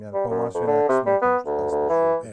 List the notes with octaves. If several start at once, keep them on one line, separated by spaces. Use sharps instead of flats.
G3
F#2
F2
D3
C3
G3
B3
D2
D2
E3